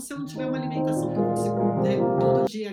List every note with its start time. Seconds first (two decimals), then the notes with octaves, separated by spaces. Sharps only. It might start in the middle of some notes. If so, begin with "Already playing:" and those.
0.15 D#3
0.36 C4 D#4
0.55 D#3
0.75 C4 D#4
0.96 A#2
1.16 G#3 F4 A#4
1.37 A#2
1.56 G#3 F4 A#4
1.77 C3
1.97 F3 A#3
2.18 C3